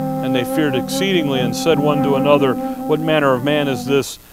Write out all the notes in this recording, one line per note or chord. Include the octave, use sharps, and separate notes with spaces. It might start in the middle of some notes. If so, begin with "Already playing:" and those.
Already playing: D#3 G3 C4
B3
D#3 G3 C4
D#3 G3
G3 B3
B3 D4
D4
C4
B3
B3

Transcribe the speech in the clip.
And they feared exceedingly and said one to another, What manner of man is this